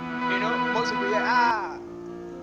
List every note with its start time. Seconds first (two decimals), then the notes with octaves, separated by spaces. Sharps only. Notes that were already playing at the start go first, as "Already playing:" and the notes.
Already playing: E3 B3
0.21 B4
0.52 B4
0.81 E3 B3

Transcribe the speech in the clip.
you know, most people here, ah,